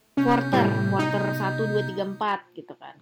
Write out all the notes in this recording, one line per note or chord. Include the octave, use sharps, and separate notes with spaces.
C3 B3 C#4 G6
A2 G3
D#4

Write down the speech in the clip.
quarter, quarter 1, 2, 3, 4 gitu kan.